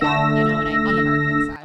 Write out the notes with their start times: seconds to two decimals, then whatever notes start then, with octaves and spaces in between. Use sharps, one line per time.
0.01 D3 A3 E6 A#6